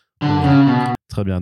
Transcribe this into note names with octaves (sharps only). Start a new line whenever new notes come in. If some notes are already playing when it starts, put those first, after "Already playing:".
D3
C#3
B2